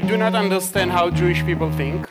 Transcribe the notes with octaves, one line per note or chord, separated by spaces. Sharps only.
F#3
G1
D#2
D#2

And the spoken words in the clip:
do not understand how Jewish people think,